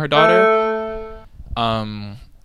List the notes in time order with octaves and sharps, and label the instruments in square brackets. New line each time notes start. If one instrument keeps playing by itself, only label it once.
[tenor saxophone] A3